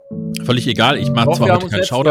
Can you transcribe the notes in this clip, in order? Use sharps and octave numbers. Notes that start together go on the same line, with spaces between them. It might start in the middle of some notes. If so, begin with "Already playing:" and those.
Already playing: C#5
G2 E3 A3
F2 C#3 F#3 A#3 D5
C5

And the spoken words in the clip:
Völlig egal, ich mache zwar haben heute keinen Shoutout.